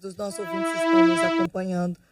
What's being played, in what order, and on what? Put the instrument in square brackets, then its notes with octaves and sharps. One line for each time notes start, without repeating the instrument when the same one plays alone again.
[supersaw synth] E4